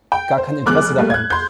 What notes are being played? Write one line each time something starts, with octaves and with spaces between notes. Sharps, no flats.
G5
C5
F1 E2 G#3 D6 F6 F#6
G3 A3 A#3
F#6 G#6
C6 G6